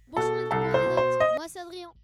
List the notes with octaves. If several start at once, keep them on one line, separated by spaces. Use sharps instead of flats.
B2 A4
C2 A4
C5
B2
C5
D#5